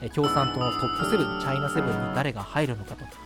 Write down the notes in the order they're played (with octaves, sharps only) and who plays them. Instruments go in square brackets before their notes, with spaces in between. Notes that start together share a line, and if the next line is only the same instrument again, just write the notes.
[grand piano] G#2 E3 G#3 B3 D4 [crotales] E6
[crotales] D#6
[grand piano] D3 F#3 A3 D4 G4 [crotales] F6
[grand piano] C#3 F#3 B3 D#4 G#4